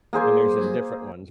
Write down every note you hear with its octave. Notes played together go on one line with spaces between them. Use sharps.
A#3 G#4 C5 G#5